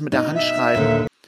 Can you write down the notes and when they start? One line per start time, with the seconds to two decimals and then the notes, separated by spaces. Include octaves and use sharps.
0.12 B2 D#4
0.35 E5
0.74 D#2 A#2 D3